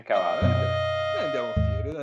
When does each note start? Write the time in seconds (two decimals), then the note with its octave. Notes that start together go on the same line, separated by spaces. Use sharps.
0.13 D#5 F5
0.42 F#2 B2
1.57 D#2 G#2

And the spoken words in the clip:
incavata. noi, andiamo, noi andiamo fieri, noi